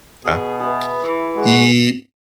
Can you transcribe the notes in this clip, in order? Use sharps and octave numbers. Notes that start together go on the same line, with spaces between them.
B2 G#4
B3 G#4 B4 E5
E3
G#3 F#4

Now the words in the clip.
Tá? E